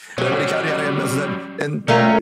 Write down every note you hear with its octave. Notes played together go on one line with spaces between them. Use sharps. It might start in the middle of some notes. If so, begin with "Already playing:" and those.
F#3 G3 C#4
G3 A3 C#4 F4 A#4 A#5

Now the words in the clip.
Nej, men det kan ju gärna, alltså, så en,